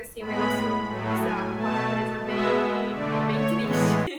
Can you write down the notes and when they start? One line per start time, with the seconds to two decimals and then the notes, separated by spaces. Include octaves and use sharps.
0.20 A2 G#3 B3 B5
0.88 A2 F#3 A3
1.21 G#5
1.56 B2 A3 A5
2.24 B2 G#3 B3 E5
2.92 D3 A3 D5
3.26 C#5
3.60 A2 E3 G#3 B3